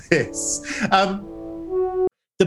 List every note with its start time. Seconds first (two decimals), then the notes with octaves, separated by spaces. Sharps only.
0.14 A2 E3 D4
1.17 A2 E3 E4
1.68 F#4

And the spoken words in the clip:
this. Um, the